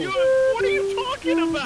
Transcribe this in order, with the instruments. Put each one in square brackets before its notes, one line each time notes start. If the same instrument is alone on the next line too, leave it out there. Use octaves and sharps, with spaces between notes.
[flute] C5
G4
E4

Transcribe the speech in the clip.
You, what are you talking about?